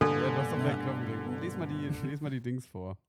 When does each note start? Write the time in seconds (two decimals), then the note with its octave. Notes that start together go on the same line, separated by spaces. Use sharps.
0.01 G2 B2 D3 A#3 A4 G#5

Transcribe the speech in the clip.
Ja, du hast auf Ja. deinen Knopf gedrückt. Les mal die, les mal die Dings vor.